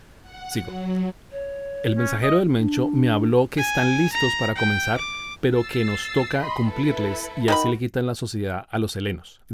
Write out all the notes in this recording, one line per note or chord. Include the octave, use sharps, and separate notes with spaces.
F#5
F#3
C#5
C#4
D#5
D4
G#5
A#5
G5
D6
E6 A6 C7
D#5 B5 C6
E4 A4 B4
D#3 F#4 G#4 B5